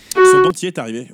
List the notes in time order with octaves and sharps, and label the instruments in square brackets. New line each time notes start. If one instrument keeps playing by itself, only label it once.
[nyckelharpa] F#4